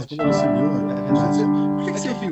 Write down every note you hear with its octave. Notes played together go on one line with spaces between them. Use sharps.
E5
D3 G3 D5
D3 G3